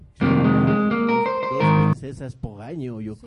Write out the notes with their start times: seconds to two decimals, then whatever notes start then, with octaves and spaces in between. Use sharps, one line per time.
0.21 F2 C3 D#3 A#3
0.44 G#3
0.67 G#3
0.91 A#3
1.09 A#4
1.26 C5
1.43 C5
1.60 G#2 D#3 A#4